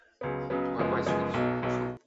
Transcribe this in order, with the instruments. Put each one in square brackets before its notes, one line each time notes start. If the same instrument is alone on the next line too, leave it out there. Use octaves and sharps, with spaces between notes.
[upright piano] C#2 C#3 F#3 B3
C#2 C#3 F#3 B3
F#1 F#2 F3 G#3 B3
F#1 F#2 F3 G#3 B3
B1 B2 F#3
B1 B2 F#3